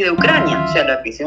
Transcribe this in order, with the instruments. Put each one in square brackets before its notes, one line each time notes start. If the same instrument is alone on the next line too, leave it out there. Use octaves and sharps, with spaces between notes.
[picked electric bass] D2 D#3 E3 [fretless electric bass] F#3 C#4 [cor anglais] F4 [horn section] E5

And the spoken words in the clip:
de Ucrania. O sea, la crisis